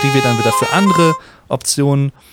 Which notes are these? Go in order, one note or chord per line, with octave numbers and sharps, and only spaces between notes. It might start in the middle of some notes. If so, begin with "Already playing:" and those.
Already playing: G#4
C5
A#4
C5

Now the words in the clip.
die wir dann wieder für andere Optionen